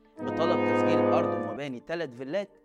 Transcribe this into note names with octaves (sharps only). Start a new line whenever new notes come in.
G#2 F3 B3 D#4
D5